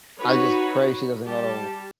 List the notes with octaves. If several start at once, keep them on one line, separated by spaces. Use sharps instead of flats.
D#4 F#4 B4 C#5
G3 G4 A5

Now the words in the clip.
I just pray she doesn't go to